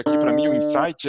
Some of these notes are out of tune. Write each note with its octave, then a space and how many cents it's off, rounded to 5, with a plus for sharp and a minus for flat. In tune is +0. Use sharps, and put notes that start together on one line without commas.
D3 +35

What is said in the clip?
aqui para mim o insight